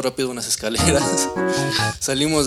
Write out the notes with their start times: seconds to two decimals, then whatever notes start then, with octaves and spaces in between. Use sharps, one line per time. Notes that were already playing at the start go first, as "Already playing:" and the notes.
0.78 E2 E3 D4 F5 D#6
1.01 C#4 D#4 F#4 A#4 A#5
1.36 F#3 C#4 E4 F#4 C#5
1.57 C#3
1.79 A2 G#5 D6